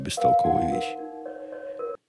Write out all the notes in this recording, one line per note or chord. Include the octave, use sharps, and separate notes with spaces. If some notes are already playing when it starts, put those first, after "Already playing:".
Already playing: C#5
A#4 F5
D#4 F#5
A#4
D#4
C#5
C#5
A#4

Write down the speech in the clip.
бестолковую вещь.